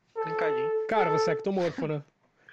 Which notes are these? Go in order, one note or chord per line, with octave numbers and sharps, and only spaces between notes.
A4
A4